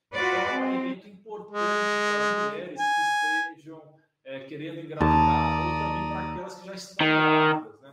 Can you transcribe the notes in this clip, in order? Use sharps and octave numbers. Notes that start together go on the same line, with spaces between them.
F4 F#4 B4 D5
C4
G#3
G#5
D#2 D5 A5 A#5 D#6
D#3